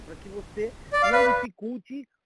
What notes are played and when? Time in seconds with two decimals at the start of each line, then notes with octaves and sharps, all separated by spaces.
0.93 D5
1.03 F5
1.12 B4